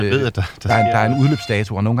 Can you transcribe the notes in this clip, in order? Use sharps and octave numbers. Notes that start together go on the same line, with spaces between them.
F5